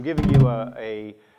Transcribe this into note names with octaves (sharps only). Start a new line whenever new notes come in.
D3
G3
B2
C#3
B3